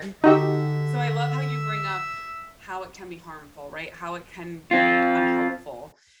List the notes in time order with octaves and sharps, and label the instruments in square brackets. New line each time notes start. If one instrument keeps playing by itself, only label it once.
[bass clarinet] D3 [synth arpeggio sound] D#4 F#4 G4 [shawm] E5
[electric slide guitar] C4 F4